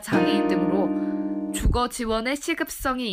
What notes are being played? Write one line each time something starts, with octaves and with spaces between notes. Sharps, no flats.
G3 B3 D4 D#4 F4 A#4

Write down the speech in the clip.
장애인 등으로 주거 지원의 시급성이